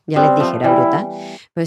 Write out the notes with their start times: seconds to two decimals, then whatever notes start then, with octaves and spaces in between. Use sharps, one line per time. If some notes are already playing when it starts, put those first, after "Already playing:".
0.16 G3 B3 C4
0.40 F3 A3
0.64 E3 G3 E4